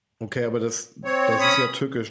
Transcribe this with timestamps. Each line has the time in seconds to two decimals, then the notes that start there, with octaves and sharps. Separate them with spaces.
1.05 C4 C#5
1.41 C#4 B5 D#6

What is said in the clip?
Okay, aber das, das ist ja tückisch.